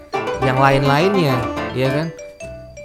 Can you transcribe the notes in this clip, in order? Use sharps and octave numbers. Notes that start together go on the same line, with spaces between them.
A2 F3 A3 G4
B4
D3 A3 G4
D4
D3 G3 D4
C4
A2 E3 A3 B3
C4
A2 E3 G3 C4
D4
A2 F3 A3
D3 A3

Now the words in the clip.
yang lain-lainnya ya kan?